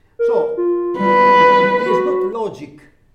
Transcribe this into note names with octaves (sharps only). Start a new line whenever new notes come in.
A#4
F4
G3 B4
F#4